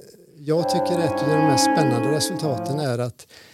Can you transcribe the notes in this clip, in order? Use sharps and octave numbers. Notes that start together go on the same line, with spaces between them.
G2 D4 E4 C5 C#5 E5 G5
C#4 D#4 C5 G#5
A3
A2 F3
F5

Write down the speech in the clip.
jag tycker är ett av de mest spännande resultaten är att